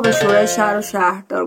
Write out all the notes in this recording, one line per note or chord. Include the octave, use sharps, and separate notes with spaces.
F3
D#4
D3
F3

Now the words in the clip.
به شورای شهر و شهردار.